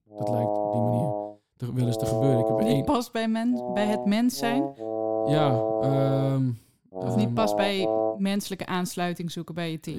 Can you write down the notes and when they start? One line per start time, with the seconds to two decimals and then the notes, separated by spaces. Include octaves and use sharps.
0.09 G#2
1.79 A2
3.51 B2
4.36 C#3
4.79 A2
6.94 F#2
7.36 G#2
7.79 A2